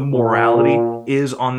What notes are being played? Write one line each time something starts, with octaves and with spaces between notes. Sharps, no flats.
A#2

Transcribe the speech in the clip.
morality is on